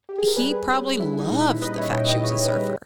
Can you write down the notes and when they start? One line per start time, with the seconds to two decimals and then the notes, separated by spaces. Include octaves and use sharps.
0.09 G4
0.18 G#4
0.27 A#4
0.36 G3 G#4 B4
0.68 C#4
1.00 G3 E4
1.20 D#4
1.30 A#2
1.41 E4
1.61 G3 B4 D#5
1.77 C#5 E5
1.92 A#2 D#5 G5
2.08 D#5 G5
2.24 A#2 C#5 E5
2.45 B4 D#5
2.56 G3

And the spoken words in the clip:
he probably loved the fact she was a surfer.